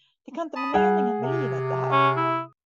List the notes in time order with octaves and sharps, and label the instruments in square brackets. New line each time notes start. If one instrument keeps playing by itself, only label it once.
[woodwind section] A5 B5 D#6
[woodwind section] G3 [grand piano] G#4 F#5
[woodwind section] C3
[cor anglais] C#4
E4